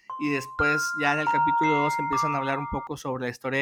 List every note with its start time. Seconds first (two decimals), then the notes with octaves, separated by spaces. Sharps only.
0.10 C6
0.59 F6
1.27 A#5
1.64 C7
2.13 D6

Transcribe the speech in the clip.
Y después ya en el capítulo 2 empiezan a hablar un poco sobre la historia